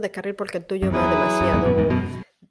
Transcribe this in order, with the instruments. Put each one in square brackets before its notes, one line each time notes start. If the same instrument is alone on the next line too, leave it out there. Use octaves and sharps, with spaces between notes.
[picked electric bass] F#2
[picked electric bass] E2 [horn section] F#3 E4 G#4 B4
[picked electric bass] F#2
E2 G#2
F#2 B2
E2 G#2
F#2 B2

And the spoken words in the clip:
de carril porque el tuyo va demasiado,